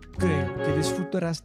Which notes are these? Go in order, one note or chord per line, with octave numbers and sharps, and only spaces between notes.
F#2 F#3 C#4 F#4 C#5
A#2 F#3 C#4 G#4 C#5
F#2
A#2